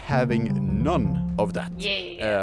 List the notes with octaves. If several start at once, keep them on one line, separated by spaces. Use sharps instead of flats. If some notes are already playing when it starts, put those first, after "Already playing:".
C#3 A#3
C#3 A3
C#3 G3
C#2 F#3
E3
C#2 F3
C#3 F3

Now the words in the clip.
having none of that. Yeah.